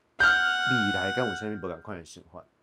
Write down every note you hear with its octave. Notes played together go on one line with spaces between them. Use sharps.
F#5 F6 G6